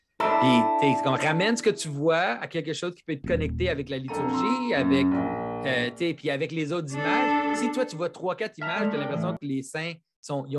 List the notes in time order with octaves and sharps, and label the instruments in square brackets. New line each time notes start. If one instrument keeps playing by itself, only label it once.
[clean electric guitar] D4 A4 [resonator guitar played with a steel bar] E4
[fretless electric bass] D#1
[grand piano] F2 D3 A4 A#5 D#7
A#5 C6 E6
F#2
A#1
[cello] D4 A4
[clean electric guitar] E5 A5 A#5 [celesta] F6 B6
[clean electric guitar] G#3 A3 [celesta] A4 D5
[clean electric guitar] D4 A#4 G5
A2 E3